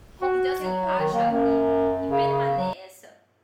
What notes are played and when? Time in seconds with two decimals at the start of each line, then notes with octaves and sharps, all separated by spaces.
0.22 F#4
0.61 F#3
0.99 D#3
1.13 A#3
1.31 F#2
2.09 C#3
2.58 F#3